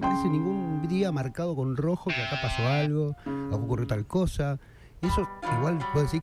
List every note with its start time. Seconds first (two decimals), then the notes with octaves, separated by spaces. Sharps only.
0.01 C#3 G5 C6
2.10 C3
3.26 C#3
5.03 B2 G3
5.42 D#3 F#3 G3 E4 F4
5.80 F#3 G3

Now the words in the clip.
aparece ningún día marcado con rojo que acá pasó algo, acá ocurrió tal cosa. Eso igual puedo decir